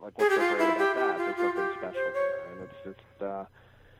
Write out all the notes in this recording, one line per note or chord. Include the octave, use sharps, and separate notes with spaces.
G#4
G4
F4
E4
G4
G4
F4
F4
G4
C5
C#5